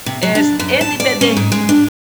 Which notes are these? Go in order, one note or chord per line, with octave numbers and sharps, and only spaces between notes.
C3
F#3
D4
F#2
A5
D5
C#4
G#2
G#3
D4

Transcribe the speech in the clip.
Es NBD.